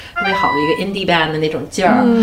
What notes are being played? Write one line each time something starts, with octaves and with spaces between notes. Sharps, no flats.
F5
G5
B5